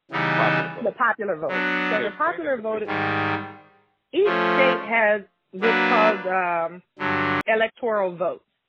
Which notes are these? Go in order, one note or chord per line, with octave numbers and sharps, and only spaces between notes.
C#3 E3 G3 B3 D#4
F#3 B3 D4
G#2 D#3 G3
F3 A3 C#4
F#3 A#3 D4 F#4 B4
G2 D3 F#3